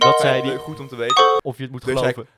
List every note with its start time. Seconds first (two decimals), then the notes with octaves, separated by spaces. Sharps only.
0.01 A#4 D#5 F#5 C6
1.10 D#6
1.17 A4 C5 F#5 C#6